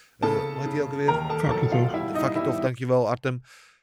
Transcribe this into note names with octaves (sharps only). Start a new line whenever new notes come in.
C#3 A4 A5
C#3
D#2 A#4 A#5
A4 A5
F#3 A4 A5
F4 F5
G3 E4 E5
D#4 D#5
G3 E4 E5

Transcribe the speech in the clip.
Hoe heet hij ook alweer? Toch? De Fakitov, dankjewel Artem.